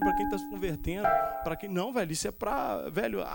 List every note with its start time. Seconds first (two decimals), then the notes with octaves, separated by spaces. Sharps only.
0.02 D4
1.04 E5 F5 G5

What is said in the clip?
Para quem está se convertendo, para quem não, velho. Isso é para, velho.